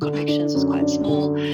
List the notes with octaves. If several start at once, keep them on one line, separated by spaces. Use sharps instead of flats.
D3
D4
F#2
D4
D3